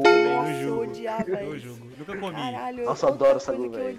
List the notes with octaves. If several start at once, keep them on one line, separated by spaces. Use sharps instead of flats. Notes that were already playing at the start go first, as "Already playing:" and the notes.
F4 G#4 F5 A5 F6 C#7